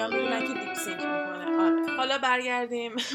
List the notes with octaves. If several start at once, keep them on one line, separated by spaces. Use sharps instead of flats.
C4 G4
F#4
E4
F#4
F#4
E4
E4
D4 F#4
E4
D4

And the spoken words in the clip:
ها می‌دونن که lip sync می‌کنه. آره. حالا برگردیم